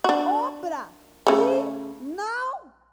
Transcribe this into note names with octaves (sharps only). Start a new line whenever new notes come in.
D4 F#4
C#3 A3